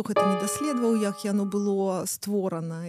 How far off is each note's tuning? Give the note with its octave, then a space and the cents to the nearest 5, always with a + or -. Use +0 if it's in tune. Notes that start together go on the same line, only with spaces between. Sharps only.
G#4 +0 D5 +0